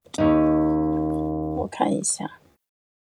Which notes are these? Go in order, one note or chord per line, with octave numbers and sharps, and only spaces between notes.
D#2 C#4 D#4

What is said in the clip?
我看一下，